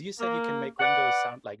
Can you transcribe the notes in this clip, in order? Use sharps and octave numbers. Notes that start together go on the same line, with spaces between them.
A#3
B4 D5 F#5